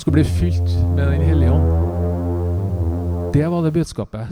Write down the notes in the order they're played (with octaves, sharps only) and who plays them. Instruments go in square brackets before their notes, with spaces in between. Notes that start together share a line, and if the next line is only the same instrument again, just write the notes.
[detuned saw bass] F2
F2
E2
F2
G2
F2
E2
F2